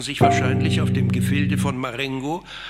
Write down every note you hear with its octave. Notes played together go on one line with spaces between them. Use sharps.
B1 G2 G4 F5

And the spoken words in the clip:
sich wahrscheinlich auf dem Gefilde von Marengo